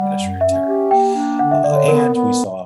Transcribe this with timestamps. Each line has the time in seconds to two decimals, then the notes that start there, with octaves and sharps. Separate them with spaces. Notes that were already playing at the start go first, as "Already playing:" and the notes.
Already playing: G3 F#5
0.17 F#2
0.41 C#4 E5
0.66 G4
0.91 A#3 G5
1.15 D4
1.39 D3 F#5
1.51 E5
1.64 D3 D5
1.76 C#5
1.88 B3 A#4
2.13 B3